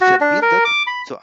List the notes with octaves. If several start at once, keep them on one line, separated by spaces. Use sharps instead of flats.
F#4
D4
A#4
D6
B5